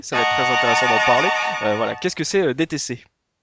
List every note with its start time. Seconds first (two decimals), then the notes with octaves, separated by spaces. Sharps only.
0.12 D#5 F#5 A5 A#5 C#6 D6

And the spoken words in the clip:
Ça va être très intéressant d'en parler. Euh, voilà, qu'est-ce que c'est euh, DTC